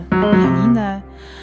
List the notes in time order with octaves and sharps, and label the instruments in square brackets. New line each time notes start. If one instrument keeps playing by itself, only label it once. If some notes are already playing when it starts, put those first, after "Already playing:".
[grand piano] F#3
G#3
F#3
C3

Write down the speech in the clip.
y, Janinę.